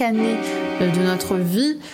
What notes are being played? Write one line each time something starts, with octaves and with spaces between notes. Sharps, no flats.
F#3 C#4 D#4 F#4 G4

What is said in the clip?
année de notre vie,